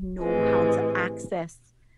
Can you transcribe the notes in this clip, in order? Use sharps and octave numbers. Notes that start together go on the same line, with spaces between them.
A2 C3 E3 G#3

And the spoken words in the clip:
know how to access